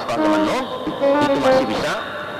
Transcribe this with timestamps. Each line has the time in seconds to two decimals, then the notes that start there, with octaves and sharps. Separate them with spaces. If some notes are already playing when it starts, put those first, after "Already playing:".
0.17 D#4
1.02 C#4
1.15 D4
1.28 C#4
1.45 C4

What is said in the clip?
setelah zaman Nuh itu masih bisa